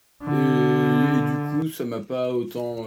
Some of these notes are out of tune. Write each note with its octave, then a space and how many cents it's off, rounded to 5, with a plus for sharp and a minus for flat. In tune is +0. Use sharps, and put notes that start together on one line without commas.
D3 +0